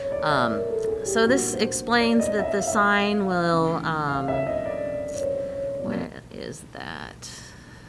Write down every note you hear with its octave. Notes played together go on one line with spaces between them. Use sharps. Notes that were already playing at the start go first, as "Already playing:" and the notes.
Already playing: C#5
D5
E5
A#4
A4
G#4
G4
A#2 G3 B3 D4 F#4
C5
D5
D#5
E5
F5
E5
F5
F5
C#3 E3 A3 D4
F5
E5
D#5
D5
D5
C#5
C5
C#5
B2 F#3 A#3 D5